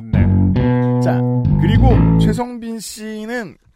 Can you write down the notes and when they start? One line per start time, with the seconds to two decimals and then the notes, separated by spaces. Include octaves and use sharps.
0.13 F#1
0.56 B2
1.45 G1
1.75 A#1
1.90 A1